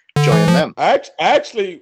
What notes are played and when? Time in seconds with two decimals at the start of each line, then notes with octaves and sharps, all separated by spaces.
0.16 D3
0.32 E3
0.48 F3